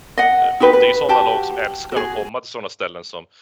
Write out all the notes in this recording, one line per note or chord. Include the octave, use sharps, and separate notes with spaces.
D#5 F#5
D#4 F#4 G4 B4
B4
F#4 G4 A5
F#4 G#4